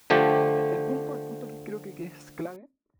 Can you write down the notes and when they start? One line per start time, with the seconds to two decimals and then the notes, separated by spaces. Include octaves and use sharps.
0.10 D3 F3 A3 G4